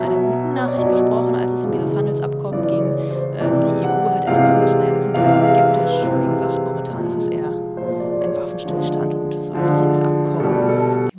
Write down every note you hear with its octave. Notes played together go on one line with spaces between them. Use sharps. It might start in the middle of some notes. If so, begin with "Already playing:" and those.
Already playing: B2 F#3 E5
C#5
D5
B2 F#3 D#5
C#3 E3 G#3
C#3 E3 G#3 D5
C#5
C5
C3 E3 G#3 D5
F#5
C3 E3 G#3 F5
C3 E3 G#3 F5
E5
F5
F5
B4
B4
C3 E3 G#3 C5
A#2 F3 G#3
A#2 F3 G#3 C5
D5
C#5
D3 F3 G#3
D3 F3 G#3
B2 G3 A4
A4